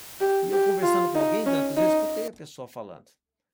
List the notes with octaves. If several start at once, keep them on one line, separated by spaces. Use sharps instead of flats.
G4
G4
F4
D#4
C#4
D#4